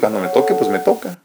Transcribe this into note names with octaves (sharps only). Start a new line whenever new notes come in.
C#5
F#5
A4
F#5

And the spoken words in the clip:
cuando me toque, pues me toca.